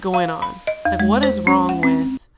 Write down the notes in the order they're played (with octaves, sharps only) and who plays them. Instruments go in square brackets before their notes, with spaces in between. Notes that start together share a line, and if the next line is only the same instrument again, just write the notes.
[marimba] F5
B5
D#5
E2
G#3
C5
C#4
F#5
C4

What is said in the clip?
going on? Like, what is wrong with